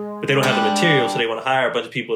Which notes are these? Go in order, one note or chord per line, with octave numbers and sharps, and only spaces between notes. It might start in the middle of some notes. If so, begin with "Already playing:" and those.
Already playing: G#3
G3 B3 D4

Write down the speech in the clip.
but they don't have the material, so they want to hire a bunch of people